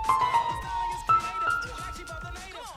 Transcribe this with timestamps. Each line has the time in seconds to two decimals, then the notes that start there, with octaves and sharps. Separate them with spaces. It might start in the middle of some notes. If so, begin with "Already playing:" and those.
Already playing: A5
0.09 C6
0.21 B5
0.34 A#5
1.09 E6
1.47 F6